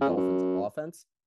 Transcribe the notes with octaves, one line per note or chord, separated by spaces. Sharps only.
C#3
F2
F#2